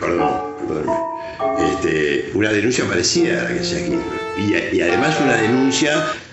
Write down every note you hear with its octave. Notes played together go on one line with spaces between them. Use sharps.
D4 A4 C#5 F#5 G#5 D6
E4 F#4 E5 A#5 B5
C#4 G4 G#4 E5 G5 D6
D4 G#4 G5 D6
C2 A2
F3 G3 A#3 F#4
E4 A4 A#4
A#3 F#4 G5
D3
A4
D#5